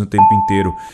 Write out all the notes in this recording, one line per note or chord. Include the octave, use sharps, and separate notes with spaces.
A5